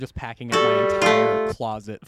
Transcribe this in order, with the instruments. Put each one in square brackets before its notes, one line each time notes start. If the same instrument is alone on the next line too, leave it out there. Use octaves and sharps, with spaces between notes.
[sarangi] G3 [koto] F#4 A4
[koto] A3 F4